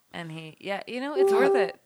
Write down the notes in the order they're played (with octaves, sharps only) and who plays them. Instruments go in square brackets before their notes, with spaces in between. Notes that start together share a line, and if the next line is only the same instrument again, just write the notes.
[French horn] G4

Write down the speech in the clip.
And he yeah, you know, it's God, worth it.